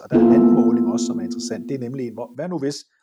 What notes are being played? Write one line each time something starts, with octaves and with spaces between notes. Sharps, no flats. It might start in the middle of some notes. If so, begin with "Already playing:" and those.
A#3 B3 E4 F4 A4